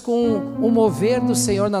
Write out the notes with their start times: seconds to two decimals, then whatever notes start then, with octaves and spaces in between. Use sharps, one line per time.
0.23 A#2 C#4
0.54 C4
0.85 A#2 C4
1.16 B3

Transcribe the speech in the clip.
com o mover do Senhor na